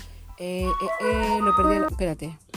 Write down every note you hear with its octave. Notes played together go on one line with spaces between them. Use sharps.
C#6
E5
B4
A#5
D#6
D#4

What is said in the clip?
Eh, eh, eh, lo perdí, espérate.